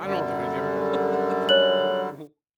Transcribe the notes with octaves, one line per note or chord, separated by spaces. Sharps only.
F#2 D3 G3
C#5 F#6 F#7